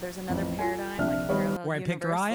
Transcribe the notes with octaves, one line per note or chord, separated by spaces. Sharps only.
A1 F2
F4 A4 G#5
A#1 C3 D4 E5 F6
D#3 G3 B3 C#5 D#5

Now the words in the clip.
There's another paradigm, like a parallel Where I universe, picked Ryan?